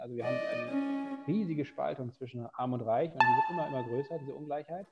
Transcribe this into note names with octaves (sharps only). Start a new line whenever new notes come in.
D5 D#5
C#4
A5